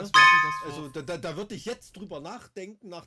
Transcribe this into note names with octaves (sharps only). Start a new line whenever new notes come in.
C6 D#6 G#6 A6 C#7 D#7